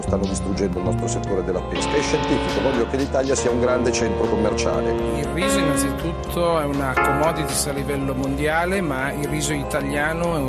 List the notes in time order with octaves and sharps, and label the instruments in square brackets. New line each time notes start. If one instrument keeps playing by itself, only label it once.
[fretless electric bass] F#2
A#2
[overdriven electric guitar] C#4 A4
[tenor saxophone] A#2
C#4
[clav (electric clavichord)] C#4 F4 G#4 A4